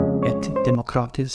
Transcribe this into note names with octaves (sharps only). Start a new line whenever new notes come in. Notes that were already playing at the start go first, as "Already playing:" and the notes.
Already playing: F2 C#3 G#3 C#4
C#5
C5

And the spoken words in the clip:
ett demokratiskt